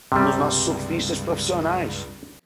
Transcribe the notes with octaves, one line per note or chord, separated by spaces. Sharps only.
C#2 G2 C3 G3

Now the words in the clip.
nos nossos surfistas profissionais.